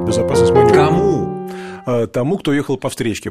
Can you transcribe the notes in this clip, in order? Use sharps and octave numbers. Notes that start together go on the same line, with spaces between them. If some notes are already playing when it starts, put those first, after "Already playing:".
Already playing: F2
C5
F2 A#4
G#4
F#4
D3 G4
F#3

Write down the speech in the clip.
безопасность маневра. Кому? А, тому, кто ехал по встречке.